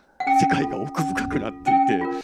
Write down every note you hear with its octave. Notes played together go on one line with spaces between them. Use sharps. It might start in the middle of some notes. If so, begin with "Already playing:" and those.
F#5
C#4 G5
F4 A4
C#4
F4 A4
C#4 G5
F4 A#4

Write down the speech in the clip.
世界が奥深くなっていて